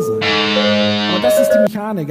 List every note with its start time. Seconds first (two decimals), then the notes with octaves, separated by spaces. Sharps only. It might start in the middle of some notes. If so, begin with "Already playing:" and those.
Already playing: A4
0.22 G#2
0.56 C5
1.24 D#5
1.37 C#5
1.50 C5 D#5